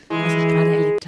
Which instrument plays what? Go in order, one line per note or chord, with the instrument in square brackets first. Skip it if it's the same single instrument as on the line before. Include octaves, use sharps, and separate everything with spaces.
[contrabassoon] E3 [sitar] G#3